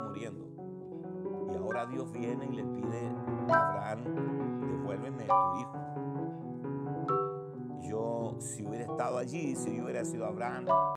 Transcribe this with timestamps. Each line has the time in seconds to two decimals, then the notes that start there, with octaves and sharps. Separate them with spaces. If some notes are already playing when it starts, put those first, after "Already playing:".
Already playing: C#3 C#5 F#5 C#6 E6
0.13 E3
0.36 E3
0.58 F#3
0.81 F#3
0.92 E3
1.03 F#3
1.14 F#3
1.25 G3
1.33 F#3
1.41 G3
1.48 F#3
1.71 F#5 A#5 D6 G6
1.93 E3
2.15 B2
2.28 C#3
2.38 B2
2.60 B2
2.83 A#2
3.05 B2
3.16 B2
3.27 A#2
3.38 B2
3.49 D3 E5 B5 E6 G6
4.06 E3
4.17 C#3
4.28 C#3
4.40 B2
4.62 C#3
5.29 C#5 G5 B5 D6
5.73 D3
5.96 C#3
6.15 D3
6.19 E3
6.41 B2
6.64 C#3
6.86 D3
6.96 E3
7.06 D3 G4 B4 F#5 C#6 E6
7.53 B2
7.69 D3
7.84 D3
7.98 C#3
8.21 A#2
8.31 A#2
8.65 D3
8.88 E3 A#4 E5 G5 C#6
9.10 F#3
9.34 F#3
9.44 E3
9.56 B2
9.67 E3
9.78 F#3
10.00 E3
10.23 F#3
10.45 F#3
10.67 D3 C#5 E5 B5 D6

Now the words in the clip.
muriendo. Y ahora Dios viene y le pide a Abraham, devuélveme tu hijo. Yo, si hubiera estado allí, si yo hubiera sido Abraham,